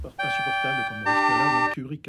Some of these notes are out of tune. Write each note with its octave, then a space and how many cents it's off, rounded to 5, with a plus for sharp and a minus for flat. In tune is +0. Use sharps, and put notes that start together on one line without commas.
D5 -35 G5 +0
D4 +20 G4 +0 A5 +45